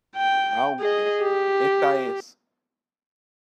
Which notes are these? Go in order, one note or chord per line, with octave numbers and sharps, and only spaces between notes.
G5
G#4 D#5
G4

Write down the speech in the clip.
aunque esta es